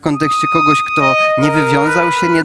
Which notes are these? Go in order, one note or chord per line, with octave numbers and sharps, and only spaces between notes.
D#6
D#5
A#4
B4